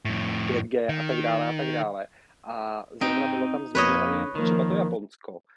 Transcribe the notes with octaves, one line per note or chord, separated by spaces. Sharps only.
F2 A2
D#3
C4 D#4 D#5 G5
F2 A#3 B4 C#5 D#5
D#3 F3 A#3